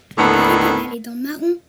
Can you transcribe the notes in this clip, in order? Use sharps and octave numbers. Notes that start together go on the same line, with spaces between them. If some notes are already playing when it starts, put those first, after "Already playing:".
D#2 A2 D3 D#3 B3